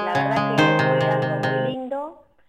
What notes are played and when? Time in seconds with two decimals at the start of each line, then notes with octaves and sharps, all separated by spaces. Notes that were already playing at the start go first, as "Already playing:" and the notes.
Already playing: G#3
0.15 C#3
0.36 G#3
0.58 D#3 C5
0.79 C3
1.01 C3
1.22 C3
1.43 C3